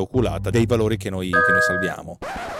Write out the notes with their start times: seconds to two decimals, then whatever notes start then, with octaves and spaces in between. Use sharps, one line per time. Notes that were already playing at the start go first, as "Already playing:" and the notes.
0.14 A#1 G2
1.33 B4 D#5 D#6 G6 G#6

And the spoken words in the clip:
oculata dei valori che noi, che noi salviamo.